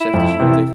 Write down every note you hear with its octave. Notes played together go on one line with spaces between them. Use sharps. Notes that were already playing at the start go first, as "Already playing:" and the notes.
Already playing: E4
F2
C3 E3